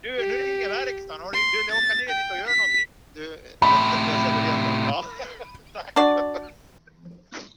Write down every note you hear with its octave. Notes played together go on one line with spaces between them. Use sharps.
G4
C6
A6
G5
B6
A2 C3 B5
D4 F#4 D5